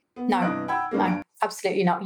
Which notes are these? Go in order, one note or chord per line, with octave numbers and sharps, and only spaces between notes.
B3
G2 C3 E3 D#5 F#6 D7
F#5 G5 B5 E6 G#6
G2 A#3
G2 G#5 D7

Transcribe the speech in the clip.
No, no, absolutely not.